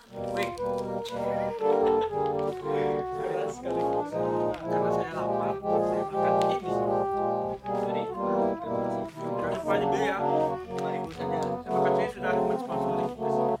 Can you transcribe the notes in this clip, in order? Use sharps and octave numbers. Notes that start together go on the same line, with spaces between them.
B2 G3 A#3
F4
B2 G3 A#3 B4
A#4
B2 G3 A#3 B4
A#4
B4
A#4
D3 G3 A#3 A4
A#4
A4
D3 G3 A#3 G#4
G4
F#4
D3 G3 A#3 F4
F#4
D3 G3 A#3
B3
A#2 F3 G#3 C4
C#4
D4
A#2 F3 G#3 D#4
A#2 F3 G#3 E4
G#4
G4
F#4
A#2 F3 G#3 F#4
G4
G4
A#2 F3 G#3 G4
A4
G#4
F#4
G4
A#2 F3 G#3 G4
A#2 F3 G#3 F#4
G4
A#2 F3 G#3
B2 G3 A#3 G#4
A4
F#4
B2 G3 A#3 F4
E4
F4
B2 G3 A#3 E4
B2 G3 A#3 E4
F4
E4
C#3 F#3 A#3 D#4
D4
C4
C#4
C#3 F#3 A#3 D4
D#4
F#4
C#3 F#3 A#3
C#3 F#3 A#3 B3
B3
C#3 F#3 A3 B3
C#3 F#3 A3 B3
C4
C4
B3
C#3 F#3 A3 C4
A#3
B3
C#3 F#3 A3 A#3
B3